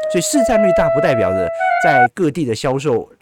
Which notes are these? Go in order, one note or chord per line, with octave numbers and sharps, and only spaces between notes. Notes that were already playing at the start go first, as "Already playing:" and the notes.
Already playing: D#5
E5
F#5
F5
F#5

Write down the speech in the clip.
所以市占率大不代表着在各地的销售。